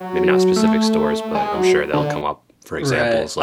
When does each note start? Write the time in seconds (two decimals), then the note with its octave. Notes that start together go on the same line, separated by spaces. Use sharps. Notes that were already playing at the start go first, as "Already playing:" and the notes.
Already playing: F#3
0.56 A3
1.35 G#3
1.54 F#3
1.93 D3